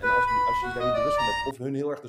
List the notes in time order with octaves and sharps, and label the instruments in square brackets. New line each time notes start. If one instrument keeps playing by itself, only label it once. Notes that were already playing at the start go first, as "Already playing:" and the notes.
[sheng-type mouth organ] B4
B5
F#4
D#5
D5
A#5